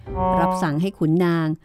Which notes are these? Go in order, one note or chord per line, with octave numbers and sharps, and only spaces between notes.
F#3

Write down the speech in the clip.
รับสั่งให้ขุนนาง